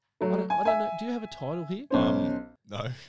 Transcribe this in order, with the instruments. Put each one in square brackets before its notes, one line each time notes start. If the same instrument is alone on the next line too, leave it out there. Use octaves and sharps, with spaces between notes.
[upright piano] F#3 A3
G#5
E5 G#5
B1 C#4 C5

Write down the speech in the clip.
I don't, I don't know. Do you have a title here? Um no